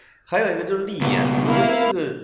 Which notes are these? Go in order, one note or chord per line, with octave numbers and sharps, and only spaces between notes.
C#2 B2
A#3 E4 F5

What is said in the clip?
还有一个就是立言，我觉得这个